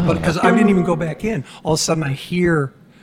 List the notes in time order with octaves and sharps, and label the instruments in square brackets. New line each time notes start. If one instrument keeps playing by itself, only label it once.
[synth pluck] A#3 F#4 G4 A#4